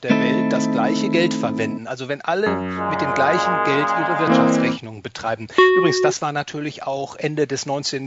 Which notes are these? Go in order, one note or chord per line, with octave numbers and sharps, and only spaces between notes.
D#3 A3 C4 D#4 E4 A4
F#2
A#2 G#3
E3 A#3 C4
F#4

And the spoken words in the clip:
der Welt das gleiche Geld verwenden. Also wenn alle mit dem gleichen Geld ihre Wirtschaftsrechnungen betreiben. Übrigens, das war natürlich auch Ende des 19.